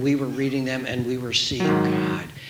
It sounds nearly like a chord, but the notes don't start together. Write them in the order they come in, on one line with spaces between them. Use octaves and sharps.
F#3 D#3 G#2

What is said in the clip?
We were reading them and we were seeing God